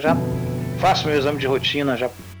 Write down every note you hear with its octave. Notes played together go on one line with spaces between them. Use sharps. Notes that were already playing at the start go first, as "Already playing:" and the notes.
G1 F2 B2